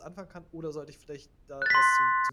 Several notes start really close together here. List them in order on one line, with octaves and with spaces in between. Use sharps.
F#6 A6 B6 C6